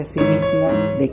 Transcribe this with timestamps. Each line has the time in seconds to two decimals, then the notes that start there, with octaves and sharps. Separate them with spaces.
0.18 G#2 E3 C#5
0.42 C#5
0.67 G#2 E3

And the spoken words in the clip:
a sí mismo de